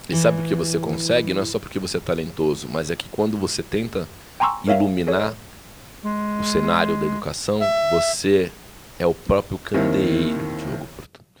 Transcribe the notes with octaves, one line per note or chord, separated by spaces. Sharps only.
E3
G5 G#5 A#5 C6 C#6 E6
A#4 C#5 E5 F5
G#4 A4 C#5
G#3
E5
D#2 D#3 C4 E4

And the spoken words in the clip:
E sabe por que você consegue? Não é só porque você é talentoso, mas é que quando você tenta iluminar o cenário da educação, você é o próprio candeeiro, Diogo Porto.